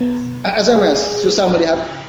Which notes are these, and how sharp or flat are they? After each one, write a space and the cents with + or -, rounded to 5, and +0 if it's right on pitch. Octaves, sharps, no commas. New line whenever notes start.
B3 -10
G#4 -5